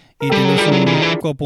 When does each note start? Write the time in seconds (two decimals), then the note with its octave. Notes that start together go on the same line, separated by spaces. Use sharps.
0.20 A#4
0.29 G3 G4 A4
0.45 F#3 G#4 A#4
0.58 G3 F4
0.67 F#3 D4 E4
0.87 E3
0.94 D#3
1.02 E3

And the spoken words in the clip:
y tenéis un copo,